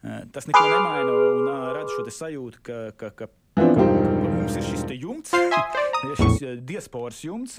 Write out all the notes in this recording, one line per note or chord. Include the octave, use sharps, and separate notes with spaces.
G#4 B4 C6 D6 F6
E3 F3 B3 C4 D4
E1 G2 F3 D#4 G4 C5
F4 C5 F5 C6 C7
E5 G#5 C6 D#6
C5 D5
A#5 D#6
A#1 E2 A2 C#6